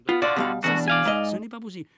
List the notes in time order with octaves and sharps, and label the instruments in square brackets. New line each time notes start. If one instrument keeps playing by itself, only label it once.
[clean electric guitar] B3 [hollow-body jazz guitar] F4
[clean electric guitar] D3 F4 F#4 [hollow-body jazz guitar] D5
[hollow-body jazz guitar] B2 G3 F5
[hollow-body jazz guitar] E2 B2 D4 [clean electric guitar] F#4
[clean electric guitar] D5 F5 G#5
[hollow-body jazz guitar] G#2 D#5